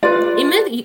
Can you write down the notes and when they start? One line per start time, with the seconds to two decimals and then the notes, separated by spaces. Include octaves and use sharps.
0.03 F4 B4 D5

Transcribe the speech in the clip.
I my